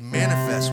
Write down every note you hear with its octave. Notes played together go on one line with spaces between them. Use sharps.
C3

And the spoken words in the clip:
manifest,